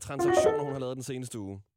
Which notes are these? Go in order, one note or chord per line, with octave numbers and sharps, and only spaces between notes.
F4
F#4
D#5
A4